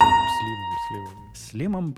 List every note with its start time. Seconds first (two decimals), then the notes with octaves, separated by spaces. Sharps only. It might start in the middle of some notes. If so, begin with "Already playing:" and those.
0.01 A#5